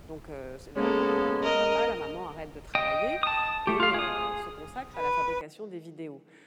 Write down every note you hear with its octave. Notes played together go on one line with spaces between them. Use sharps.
G#3 A#3 B3 C#4 A4
A#4 D#5
D#5 G5 D#6
A5 D#6
A3 G4
F4 F5
G#4 D#6
B4